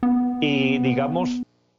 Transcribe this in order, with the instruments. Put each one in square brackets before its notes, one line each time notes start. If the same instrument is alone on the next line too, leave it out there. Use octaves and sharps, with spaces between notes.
[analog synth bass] B3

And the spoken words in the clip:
y, digamos,